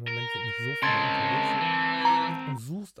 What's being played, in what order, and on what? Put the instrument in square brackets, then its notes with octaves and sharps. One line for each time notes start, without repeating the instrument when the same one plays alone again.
[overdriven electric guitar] A#4
[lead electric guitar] C#3 G#3 [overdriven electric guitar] C4 A#4 [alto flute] A5 [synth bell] C6 G#6 A6
[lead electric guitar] E3
[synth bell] A#5